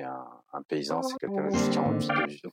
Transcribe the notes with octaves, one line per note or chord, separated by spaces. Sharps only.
C4
G3
D3 A#3 C4
A2 D#3
D5 F5 G5